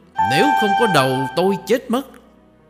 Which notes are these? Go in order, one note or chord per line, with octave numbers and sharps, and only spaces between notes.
G5 A5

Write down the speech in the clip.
Nếu không có đầu tôi chết mất.